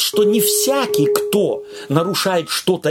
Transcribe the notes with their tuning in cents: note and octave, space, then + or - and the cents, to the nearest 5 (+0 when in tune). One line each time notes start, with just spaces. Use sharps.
G#4 +5
G#4 -5
D#6 +45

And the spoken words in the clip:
что не всякий, кто нарушает что-то